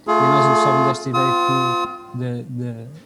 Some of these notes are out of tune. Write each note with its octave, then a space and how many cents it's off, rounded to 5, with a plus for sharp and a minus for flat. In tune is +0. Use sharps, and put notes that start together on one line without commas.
A3 +0 F4 +0 G#4 +30
C4 -35 F4 +0 D#6 +40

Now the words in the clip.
E a nós interessava-nos esta ideia que da, da,